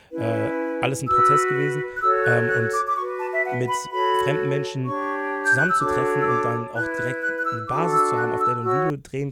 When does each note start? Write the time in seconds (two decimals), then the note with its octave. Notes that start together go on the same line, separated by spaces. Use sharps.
0.12 C#4 E4 B4
1.07 F#4 B4 E6
1.95 F#6
2.01 F#4 A4 C#5 E6
2.25 F#6
2.49 F#6
2.73 D6
2.87 D6
2.96 F#4 C#6
3.00 B4
3.20 A5
3.32 E5
3.44 F#5
3.67 B5
3.90 F#4 A4 C#5 B5
4.85 D4 G4 C#5 C#6
5.45 G6
5.56 F#6
5.68 E6
5.80 D4 F#4 A4 C#5 D6
6.19 E6
6.27 D6
6.74 E4 B4 F#6
6.98 F#6
7.22 F#6
7.39 F#6
7.45 E6
7.69 D4 F#4 A4 D6
7.93 E6
8.17 F#6
8.40 E6
8.64 F#4 C#5 E6